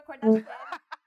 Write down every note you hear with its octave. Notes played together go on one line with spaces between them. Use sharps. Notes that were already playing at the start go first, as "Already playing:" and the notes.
A3